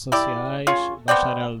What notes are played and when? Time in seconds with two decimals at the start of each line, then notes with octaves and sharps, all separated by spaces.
0.12 E4 G4 D5
0.67 C#4 F4 G#4
1.08 B3 C4 D5 G5